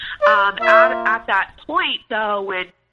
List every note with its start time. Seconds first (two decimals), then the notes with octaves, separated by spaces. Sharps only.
0.21 D5
0.59 A#3 F4 E5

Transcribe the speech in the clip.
Um, at at that point, though, when